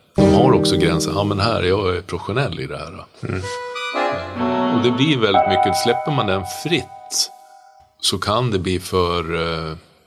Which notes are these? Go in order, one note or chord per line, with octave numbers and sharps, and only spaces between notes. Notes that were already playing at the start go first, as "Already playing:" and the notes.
D#3 G3
B4
D6 D#6 F#6
C4 D4 F4 G#4 D5 E5
B2 F#3 A3 A#3
D#5 F#5 G5 B5 E6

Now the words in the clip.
de har också gränsen, ja men här, jag är professionell i det här. Mm. Eh, och det blir väldigt mycket, släpper man den fritt så kan det bli för, eh,